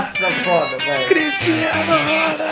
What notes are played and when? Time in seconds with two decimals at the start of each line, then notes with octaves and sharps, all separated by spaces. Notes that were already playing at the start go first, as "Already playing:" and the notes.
0.16 D5
0.30 B3
0.45 C#5
0.80 D#4
0.96 F#4
1.20 G4
1.41 A#2
1.62 E5
1.73 G2
1.91 D3
2.08 G3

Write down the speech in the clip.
Nossa, foda, velho. Cristiano Ronaldo!